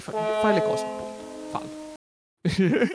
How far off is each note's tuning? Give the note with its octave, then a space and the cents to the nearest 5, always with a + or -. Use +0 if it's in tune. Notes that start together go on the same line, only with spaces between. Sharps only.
A3 -45
C4 -20
D#4 -15